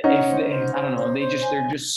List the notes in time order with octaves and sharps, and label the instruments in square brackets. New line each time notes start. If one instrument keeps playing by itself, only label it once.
[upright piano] C#4 D#4 [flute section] F#5
[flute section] C5
C5
C5
C5
C5
G#5